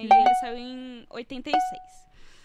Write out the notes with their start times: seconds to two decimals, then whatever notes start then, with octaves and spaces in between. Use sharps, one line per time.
0.11 G5
0.26 F#5
1.53 F#5